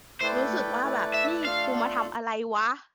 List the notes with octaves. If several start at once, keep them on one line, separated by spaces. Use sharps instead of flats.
A3 E4 B4 C5 D5 G5
A3 E4 B4 D5
E5
A3 D4 F4 A4 F5